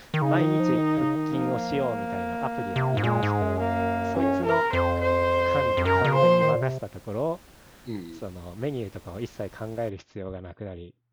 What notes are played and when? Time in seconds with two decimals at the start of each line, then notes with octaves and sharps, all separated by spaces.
0.14 D#3
0.22 C#3 D#4
0.41 D#3
0.60 F3
0.78 D#3
0.97 C#3
1.16 D#3
1.34 F3 A#3
2.76 C3
2.97 G#2
3.04 A#2 G#3
3.23 G#2
3.42 F#2
3.61 A#3
4.17 C#4
4.45 A#4
4.73 F2 C5
5.02 C5
5.77 F2
5.85 F#2 A#4
6.04 C#3
6.14 C5
6.23 F3
6.43 D#3
6.55 A#2
6.61 C3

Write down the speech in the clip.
毎日腹筋をしようみたいなアプリを入れまして、そいつの管理に完全に任せたところ、そのメニューとかを一切考える必要がなくなり、